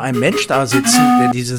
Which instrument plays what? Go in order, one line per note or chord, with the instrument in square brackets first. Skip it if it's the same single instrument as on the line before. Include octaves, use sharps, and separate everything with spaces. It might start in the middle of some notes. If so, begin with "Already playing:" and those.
[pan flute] G#4
G#4
G#4
C#4
A#3
B3